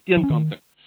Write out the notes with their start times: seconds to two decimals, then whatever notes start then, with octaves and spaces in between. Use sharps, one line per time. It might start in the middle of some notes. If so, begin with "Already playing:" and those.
0.17 F3
0.23 C#4
0.30 D#3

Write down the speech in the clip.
teenkanting.